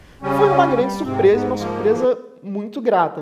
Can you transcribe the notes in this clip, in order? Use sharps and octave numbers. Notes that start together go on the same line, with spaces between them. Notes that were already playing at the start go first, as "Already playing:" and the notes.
C#3 G3 C#4
G3
G3
G#2 C3 C4
G#2 B3
F3 A#3
E3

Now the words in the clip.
foi uma grande surpresa e uma surpresa muito grata.